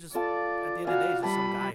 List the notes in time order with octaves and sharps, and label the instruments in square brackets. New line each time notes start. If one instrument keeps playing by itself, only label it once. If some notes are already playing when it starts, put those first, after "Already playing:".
[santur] F4 A4 A5 [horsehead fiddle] D5
[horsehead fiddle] F#4 F5 [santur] D5 G#5 B5
[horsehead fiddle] G3 B5 [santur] A5 D#6